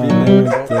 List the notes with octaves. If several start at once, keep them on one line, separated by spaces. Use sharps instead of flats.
F#3
G3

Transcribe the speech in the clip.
aí, anta,